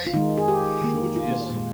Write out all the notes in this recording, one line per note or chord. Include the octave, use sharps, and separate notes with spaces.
F4
D#3 G#3 D#4
G#4
G4
D#3 A#3
F4
A#2 G#3